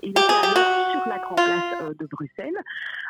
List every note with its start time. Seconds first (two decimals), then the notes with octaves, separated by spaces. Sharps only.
0.16 G4
0.29 G#4
0.43 G4
0.56 F#4
1.37 F4